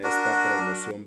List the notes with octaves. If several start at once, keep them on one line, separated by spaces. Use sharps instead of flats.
D4 F#4 A#4